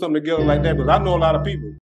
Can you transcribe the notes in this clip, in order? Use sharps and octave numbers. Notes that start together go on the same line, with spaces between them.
C2 D3 G3 F4 A6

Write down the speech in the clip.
something together like that because I know a lot of people.